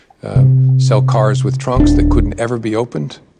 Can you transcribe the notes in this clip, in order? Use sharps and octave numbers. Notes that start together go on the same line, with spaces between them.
C3
D#1 D4